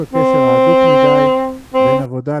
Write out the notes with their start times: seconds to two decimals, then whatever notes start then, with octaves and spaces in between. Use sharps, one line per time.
0.13 C4
1.74 C4